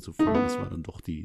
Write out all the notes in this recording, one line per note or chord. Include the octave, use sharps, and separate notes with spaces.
D#4
A3
B3